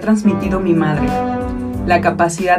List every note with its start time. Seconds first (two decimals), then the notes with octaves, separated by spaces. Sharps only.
0.24 G2 G3
0.61 G2
0.96 G2 B3
1.33 F#2
1.69 G2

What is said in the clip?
transmitido mi madre, la capacidad